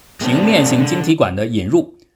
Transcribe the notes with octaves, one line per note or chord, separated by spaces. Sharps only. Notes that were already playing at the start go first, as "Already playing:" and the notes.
G#3 A#3 C4 D4
D3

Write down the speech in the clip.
平面型晶体管的引入。